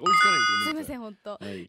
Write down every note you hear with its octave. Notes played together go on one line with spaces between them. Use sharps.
D#6
C7
F#6